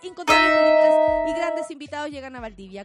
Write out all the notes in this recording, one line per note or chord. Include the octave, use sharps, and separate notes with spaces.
D#4 D#5 E5